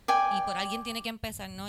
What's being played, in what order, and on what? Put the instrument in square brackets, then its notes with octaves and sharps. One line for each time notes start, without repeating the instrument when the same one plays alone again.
[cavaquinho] D5 G5 G#5